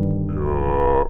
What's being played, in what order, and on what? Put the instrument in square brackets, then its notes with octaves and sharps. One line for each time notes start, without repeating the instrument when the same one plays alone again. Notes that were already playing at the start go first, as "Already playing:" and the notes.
Already playing: [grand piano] G1 G2 D#3 G3